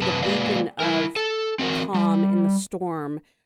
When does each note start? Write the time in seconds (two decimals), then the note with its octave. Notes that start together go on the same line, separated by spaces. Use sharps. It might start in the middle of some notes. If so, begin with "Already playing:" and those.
0.01 F#2 C3 B4 A5
0.23 G#3 A#3 F#4 B4 D5 F5
0.80 E4 A#4
1.16 A4
1.59 C4 F#4 A#4
1.94 G3